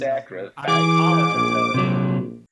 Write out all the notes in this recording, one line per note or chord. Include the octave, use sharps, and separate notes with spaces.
E3 G#4 D6
A#1
A#1 C3 F#3